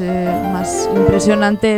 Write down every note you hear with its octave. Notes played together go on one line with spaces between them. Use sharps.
F5
D3 A3 D4 F5
G5
F2 F5
G4
A4
D3 A3 D4 A#4
E5
D5
C#5